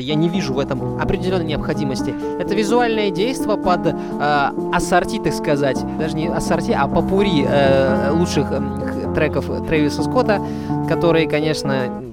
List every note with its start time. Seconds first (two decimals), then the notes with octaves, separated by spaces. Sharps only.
0.10 G#3
0.34 C2
0.57 C2
0.80 B2
1.04 C2
1.28 B2
1.52 G#3
1.74 G#3
1.99 D4
2.22 A4
2.46 E3
2.69 D4
2.93 A4
3.16 E3
3.40 D4
3.64 G#3
3.87 F3
4.10 A3
4.35 D4
4.57 F3
4.81 F3
5.04 A3
5.28 A3
5.52 D4
5.76 C2
5.99 C2
6.22 A3
6.47 C2
6.70 C2
6.93 C2
7.17 A3
7.40 B2
7.64 F2
7.88 G#3
8.10 F2
8.34 G#3
8.58 G#3
8.81 C4
9.04 F2
9.28 F2
9.52 A3
9.75 D4
9.99 D3
10.23 A3
10.46 A3
10.70 D3
10.94 A4
11.17 A4
11.41 B3
11.65 G#3